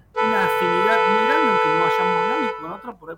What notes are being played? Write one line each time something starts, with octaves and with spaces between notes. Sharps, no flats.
A4 B4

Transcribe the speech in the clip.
una afinidad muy grande, aunque no hayamos hablado, y con otros